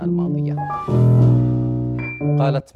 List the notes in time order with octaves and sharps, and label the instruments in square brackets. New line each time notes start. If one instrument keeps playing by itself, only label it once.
[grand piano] F3
D3
G#5
D6
E1
B1
D7
D3